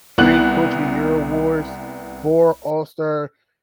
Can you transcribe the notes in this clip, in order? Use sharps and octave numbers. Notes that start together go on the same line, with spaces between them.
C2 B3 F#6 F#7